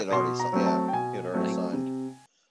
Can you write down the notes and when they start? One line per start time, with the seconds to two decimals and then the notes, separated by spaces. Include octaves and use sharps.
0.12 B2 C6
0.39 A#5
0.53 F#3 A3 C4
0.66 A5
0.88 G5
0.93 B2 G#5
1.34 F#3 A3 C4
1.73 C3